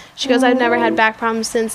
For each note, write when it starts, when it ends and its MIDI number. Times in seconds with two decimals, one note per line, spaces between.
0.25 0.60 60
0.63 0.92 47
0.63 0.92 59
0.63 0.92 64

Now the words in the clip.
She goes, I've never had back problems since.